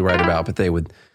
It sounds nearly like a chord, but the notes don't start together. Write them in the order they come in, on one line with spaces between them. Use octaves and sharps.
A#4 F4 G4 E4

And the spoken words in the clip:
right about, but they would